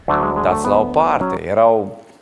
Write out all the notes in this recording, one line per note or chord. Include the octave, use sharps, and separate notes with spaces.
D2 D3 F#3 A3
G#3
G#3
A3
B3
F#3 C#4